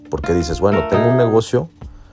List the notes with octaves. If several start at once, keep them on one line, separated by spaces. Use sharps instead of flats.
F4
A3 A#4
B2 D#4 G#4 E5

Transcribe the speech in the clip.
Porque dices, bueno, tengo un negocio